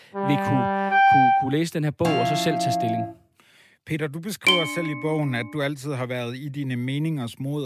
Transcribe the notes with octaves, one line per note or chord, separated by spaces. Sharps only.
G3
G5
F3 C#4 E4 F5
D4 C6 C#7 D7 G7